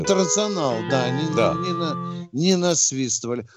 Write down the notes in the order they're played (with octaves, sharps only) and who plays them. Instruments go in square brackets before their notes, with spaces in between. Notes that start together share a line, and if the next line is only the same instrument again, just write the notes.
[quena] G#4 [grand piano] B4
[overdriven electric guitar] F3
[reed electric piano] C3 A4 G#6 [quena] G5
[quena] D6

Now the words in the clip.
Интернационал, да, не, да. Не, не, на, не насвистывали.